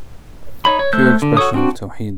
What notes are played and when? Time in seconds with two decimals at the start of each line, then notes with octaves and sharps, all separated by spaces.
0.65 D#4 C#5 B5
0.79 C#5
0.93 A3 C5 E6 F#6 G6
1.22 D3
1.37 F#4 A4 C#5 D#6
1.54 C4 D4 F#4